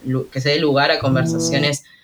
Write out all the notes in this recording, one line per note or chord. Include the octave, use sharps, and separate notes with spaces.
A#2
E3
E3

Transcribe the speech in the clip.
que se dé lugar a conversaciones